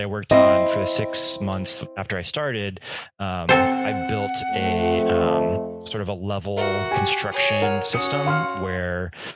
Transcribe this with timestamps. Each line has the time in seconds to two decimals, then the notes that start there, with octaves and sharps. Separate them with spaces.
0.31 C4 E4 D#5
3.49 C4 A4 C5 F#5
4.51 F2 A3
6.57 F#4 A#4 E5
6.91 G4 G#5
7.31 G#4 C#5
7.62 A#4 F#5
7.93 C#4 F#4 D#6 C#7
8.26 F5 C6 F6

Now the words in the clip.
I worked on for the six months after I started, um, I built a um, sort of a level construction system where